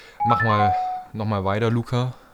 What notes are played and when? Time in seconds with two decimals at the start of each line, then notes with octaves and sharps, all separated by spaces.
0.20 G#5
0.30 E6
0.40 A6
0.49 C6
0.59 F#5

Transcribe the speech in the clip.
Mach mal nochmal weiter, Luca,